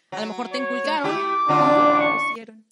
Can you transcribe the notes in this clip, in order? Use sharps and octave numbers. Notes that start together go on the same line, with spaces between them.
F#3
C#5
A3 E4 G4 D6
A1 D3 F#3 D4 F4
C#6